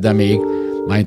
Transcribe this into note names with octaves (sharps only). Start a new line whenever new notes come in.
G4
D4 A4 A#4